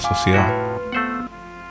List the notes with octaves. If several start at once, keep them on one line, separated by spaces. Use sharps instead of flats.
F5 G#5 D6
A2 E4 F#4
B4
A3 B3 C5 F#5 E6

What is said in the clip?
sociedad.